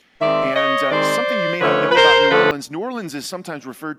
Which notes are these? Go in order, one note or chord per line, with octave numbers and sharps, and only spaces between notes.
D#3 G#3 C4 D5 E5
C#5 D#5
D#3 G#3 C4 C5 D5
D3 F3 A3 C#4 B4 C#5
B4
A#4 C5
D3 F3 A3 C#4 A4 B4